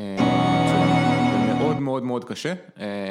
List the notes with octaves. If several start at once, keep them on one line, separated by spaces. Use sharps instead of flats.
E2 B2 E3 C#4 D#4 F#5